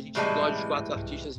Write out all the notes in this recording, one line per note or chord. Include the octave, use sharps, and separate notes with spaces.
A2 E3 G3 G#3 D#5 A5